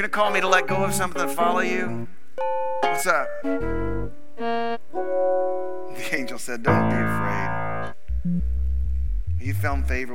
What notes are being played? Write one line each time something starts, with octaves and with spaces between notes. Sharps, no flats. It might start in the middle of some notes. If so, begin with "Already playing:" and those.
G#4 C5 D5 F#5
G4 G#4 C5
C#2 G3 G#5 C#7
C#4 G#4 C#5
A3 B3 G#4
A#2
C5 A5
F3 F4 G#4 G#6 C#7
D5
C#4 A#4 E5
E1 E4
G1
A#3
E4 F#4 C#5
A1
B1
F3
B1
C2
C2
F#1
E2
G2
C2